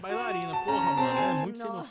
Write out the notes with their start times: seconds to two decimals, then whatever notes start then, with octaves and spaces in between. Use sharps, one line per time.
0.10 F#4
0.53 A5
0.68 C#4 A#5
0.83 A#5
0.97 C4 A5
1.17 G#5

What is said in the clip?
bailarina. Porra, mano, é muito sem Nossa.